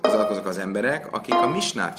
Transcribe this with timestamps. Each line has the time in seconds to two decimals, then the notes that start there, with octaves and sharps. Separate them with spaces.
0.04 D#5
1.32 F4